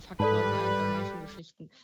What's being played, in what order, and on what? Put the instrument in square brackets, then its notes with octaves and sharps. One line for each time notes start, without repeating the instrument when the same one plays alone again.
[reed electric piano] G#2 [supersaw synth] G3 [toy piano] A4 D5 A5 [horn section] B4